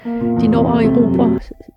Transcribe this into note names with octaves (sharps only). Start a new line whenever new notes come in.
A#3
A#2
E2
C3
A3
C3
F#2
F#3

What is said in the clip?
De når at erobre